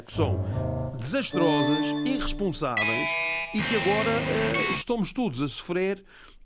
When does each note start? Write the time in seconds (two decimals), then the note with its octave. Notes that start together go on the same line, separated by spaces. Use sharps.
0.13 G#1 F#2
0.50 D#2 C3
1.34 D3 A3 D4 A6
2.78 E5 G#5
3.59 D#2 C4
4.55 D2 F#4